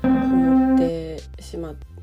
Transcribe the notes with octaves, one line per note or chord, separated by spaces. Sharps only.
C4